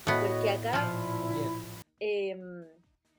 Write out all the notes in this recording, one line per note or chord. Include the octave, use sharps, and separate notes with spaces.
A2 B3 F#4 C#5 D#5
A#2 F3 E4 F4